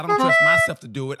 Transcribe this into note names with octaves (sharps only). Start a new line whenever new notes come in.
G#4
C4
E5